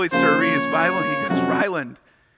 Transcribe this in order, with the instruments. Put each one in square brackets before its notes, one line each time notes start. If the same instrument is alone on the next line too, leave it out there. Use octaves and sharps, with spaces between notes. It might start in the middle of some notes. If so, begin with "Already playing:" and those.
[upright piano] C#3 F3 A#3 C#4 [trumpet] C5
[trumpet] C#5
[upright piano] F2 C3 F#3 C#4 [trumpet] F#4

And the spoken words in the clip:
He started reading his Bible, and he goes, Ryland,